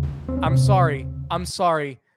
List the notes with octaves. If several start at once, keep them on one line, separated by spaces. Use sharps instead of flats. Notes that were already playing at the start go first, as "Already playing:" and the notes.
Already playing: D#2 C#3
C4
C#4
C3 C4
D#2 C#3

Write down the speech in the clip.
I'm sorry. I'm sorry.